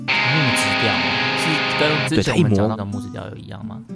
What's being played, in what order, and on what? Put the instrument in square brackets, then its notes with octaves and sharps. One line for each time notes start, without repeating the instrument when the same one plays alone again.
[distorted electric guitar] C3 G#3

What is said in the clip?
木质调哦，是跟之前我们讲到的木质调有一样吗？